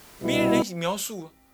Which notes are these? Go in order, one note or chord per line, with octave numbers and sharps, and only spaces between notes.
C2 B2 G3 E4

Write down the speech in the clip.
没人能描述啊，